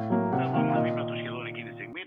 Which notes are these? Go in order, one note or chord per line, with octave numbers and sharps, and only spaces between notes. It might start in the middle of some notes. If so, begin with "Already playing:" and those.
Already playing: A2 F5
F#3 A#3
C3 F#5
D#3 A#3 F5
F5
A#2 D#5